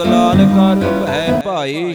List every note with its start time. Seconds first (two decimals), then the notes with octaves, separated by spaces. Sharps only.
0.04 A3 A#3 D4 F4 A4 A#4
0.32 D3 D#3 G3 C4 D4 D#4
0.47 G3 D#4 F4
0.81 C#4 E4 F4 B4 C#5
1.07 B4 A5
1.26 D#2 B3 C#5 E5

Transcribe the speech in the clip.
ਲਾਲ ਕਰ, ਭੈ ਭਾਏ